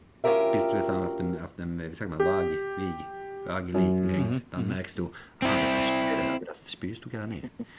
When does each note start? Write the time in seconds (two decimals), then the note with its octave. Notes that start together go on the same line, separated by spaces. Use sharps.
0.24 D2 C#4 F4 G4 A#4 E5
2.20 G4
3.74 F#2
5.42 C4 E4